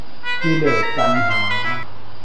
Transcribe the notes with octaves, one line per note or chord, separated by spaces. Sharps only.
B4
C5
E4
A#5
E5
F5
C6
B4
E4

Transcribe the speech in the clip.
กิเลสตัณหา